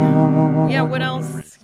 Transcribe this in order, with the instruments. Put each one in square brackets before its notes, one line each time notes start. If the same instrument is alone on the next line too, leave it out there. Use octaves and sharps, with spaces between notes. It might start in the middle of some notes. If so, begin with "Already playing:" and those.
Already playing: [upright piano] C2 B2 G3 C4 [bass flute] D#3